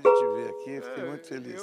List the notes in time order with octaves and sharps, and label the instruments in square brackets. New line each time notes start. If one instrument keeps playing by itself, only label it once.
[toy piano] G#4 B4 A#5